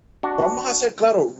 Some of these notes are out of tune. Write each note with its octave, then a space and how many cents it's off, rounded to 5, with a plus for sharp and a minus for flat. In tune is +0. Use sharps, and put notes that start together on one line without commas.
D4 +0 F#4 +10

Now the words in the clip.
vamos a ser claros.